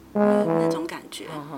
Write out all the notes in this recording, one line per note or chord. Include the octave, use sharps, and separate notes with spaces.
G#3
E3